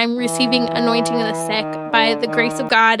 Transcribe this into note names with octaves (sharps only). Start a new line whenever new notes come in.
E3
D#3
D3
D#3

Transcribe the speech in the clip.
I'm receiving anointing of the sick by the grace of God.